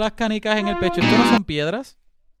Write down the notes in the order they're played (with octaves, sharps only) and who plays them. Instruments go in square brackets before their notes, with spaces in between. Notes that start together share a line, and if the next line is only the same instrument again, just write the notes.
[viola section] F4
[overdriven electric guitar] A#2 [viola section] G3 B3 D#4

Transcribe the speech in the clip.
las canicas en el pecho. ¿Esto no son piedras?